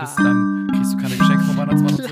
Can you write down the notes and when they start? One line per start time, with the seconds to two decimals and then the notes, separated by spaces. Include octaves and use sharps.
0.17 G3 D4 D6 G6
0.69 G3 C4
1.20 E3 G3 C4 D6 G6
1.70 D3 G3 D4